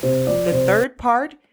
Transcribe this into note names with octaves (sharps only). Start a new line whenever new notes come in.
C3 C5
F3 D5
C3 C5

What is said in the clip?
The third part